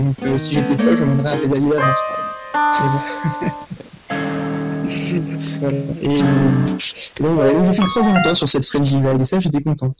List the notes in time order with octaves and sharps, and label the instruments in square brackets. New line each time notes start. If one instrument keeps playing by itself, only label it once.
[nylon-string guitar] B3 C#4
D#3
F3 A3 B3 C#4
A3 A#3 A4 C#5 D5
C#4 D#4 F4 G#4 A#4
[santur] C5 D5 D#5
D4
[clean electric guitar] D#3 G3 C#4 A4 C#5 F5
F#3 G3 C4 D4 A4 C#5
[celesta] G#4 D#5
[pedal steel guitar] C#6 [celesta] D#6
[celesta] F#5 A#6
[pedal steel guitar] F5